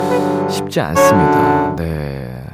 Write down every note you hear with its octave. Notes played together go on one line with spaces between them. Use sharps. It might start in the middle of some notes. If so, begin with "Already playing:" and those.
Already playing: G2 D3 F#3
B4
F#2 D3 F#3 C#5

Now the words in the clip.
쉽지 않습니다. 네.